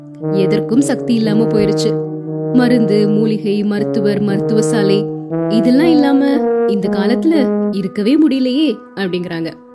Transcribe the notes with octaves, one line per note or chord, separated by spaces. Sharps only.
D#3
C#3
D#3
D#3
C#3
D#3
E3
B3
A#3
G#3
G#3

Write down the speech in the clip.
எதற்கும் சக்தி இல்லாம போயிருச்சு. மருந்து மூலிகை மருத்துவர் மருத்துவ சாலை இதெல்லாம் இல்லாம இந்த காலத்துல இருக்கவே முடியலையே அப்படிங்கறாங்க.